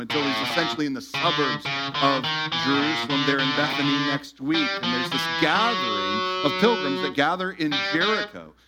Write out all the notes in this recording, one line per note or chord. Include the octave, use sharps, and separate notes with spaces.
A#2
A2
B2
A#2
C#3
D3
C#3
D3
D#3
E3
A2
A#2
D3
D3
B2
C3
C#3
D3
G3
F3
E3
F#3
G3
G#3